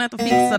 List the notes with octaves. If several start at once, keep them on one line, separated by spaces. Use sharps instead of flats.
A#3
B2 B3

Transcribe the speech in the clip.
heter Fixa